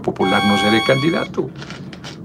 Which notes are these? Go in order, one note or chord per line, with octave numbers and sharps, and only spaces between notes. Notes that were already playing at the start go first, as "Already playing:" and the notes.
G5 C#6